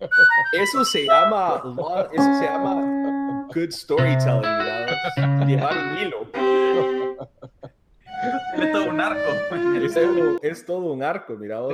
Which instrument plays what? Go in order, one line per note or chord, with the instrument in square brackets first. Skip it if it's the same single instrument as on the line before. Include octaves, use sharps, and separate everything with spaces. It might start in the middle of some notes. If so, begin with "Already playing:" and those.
[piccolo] F#6
A#5
G6
B5
E6
F#7
E5
[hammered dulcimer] C#4
[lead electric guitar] C3
E4
F#4
F#5
C#3
F#4
[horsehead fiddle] C4 G4
[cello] F#5
D#4
D5
F4
F4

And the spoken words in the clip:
Eso se llama, eso se llama good storytelling, mirados. Llevar un hilo. Tiene todo un arco. Es todo, es, todo, un arco, mirados.